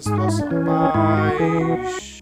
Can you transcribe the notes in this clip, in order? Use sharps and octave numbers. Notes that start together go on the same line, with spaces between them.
G#2 G#4
F#4
E4
D4
E3 C#4
G#2 E4
F#4
E3 G#4
F#4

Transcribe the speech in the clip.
situação. Mas